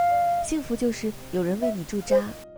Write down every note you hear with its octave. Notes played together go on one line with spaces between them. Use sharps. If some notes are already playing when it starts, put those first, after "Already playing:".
Already playing: F5
E5
C5